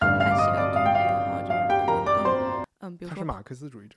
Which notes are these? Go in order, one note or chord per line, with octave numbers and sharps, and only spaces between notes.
A1 G2 D3 G3 F5 F6
F5 F6
D6
D#5 D#6
D5 D6
F5
G5
F5
F5
G4 G5
A#4 A#5
D5 D6
C5 C6